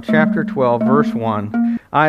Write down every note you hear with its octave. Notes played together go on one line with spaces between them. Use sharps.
A3
G3
A3
A#3
A#3